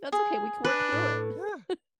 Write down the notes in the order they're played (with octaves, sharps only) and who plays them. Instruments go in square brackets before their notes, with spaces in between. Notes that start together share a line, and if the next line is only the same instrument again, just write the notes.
[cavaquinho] G#4
[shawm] D4 [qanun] B4
[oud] A2